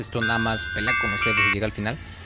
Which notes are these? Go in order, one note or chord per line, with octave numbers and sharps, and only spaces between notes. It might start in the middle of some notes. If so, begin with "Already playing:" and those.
F#6 G6 F7
D6 F#6 C7 C#7 E7
D6 F6 D7 F#7
C#6 A#6 C#7 E7 F#7